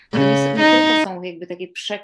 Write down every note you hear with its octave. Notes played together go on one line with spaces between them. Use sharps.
C#3
D#4